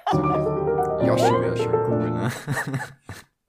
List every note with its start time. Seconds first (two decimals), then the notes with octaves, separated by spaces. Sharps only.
0.12 D#2 D3 F#3 D6
0.24 D6
0.34 D#5
0.46 A4
0.56 G4
0.67 A#4
0.78 F#5
0.90 D#5
1.00 A#2 F#3 C4 D#4 D5
1.11 C5
1.23 A#4
1.34 C5
1.44 A#4
1.59 A4
1.73 A4
1.87 A#2 A3 D4